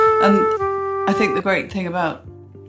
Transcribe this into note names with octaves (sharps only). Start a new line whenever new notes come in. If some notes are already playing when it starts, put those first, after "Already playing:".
Already playing: A4
G4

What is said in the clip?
and um, I think the great thing about